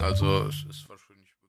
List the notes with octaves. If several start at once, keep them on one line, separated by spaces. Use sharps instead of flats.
E2
G2
D3